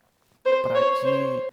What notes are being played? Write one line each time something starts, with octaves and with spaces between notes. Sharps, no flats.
C5
C#5
C5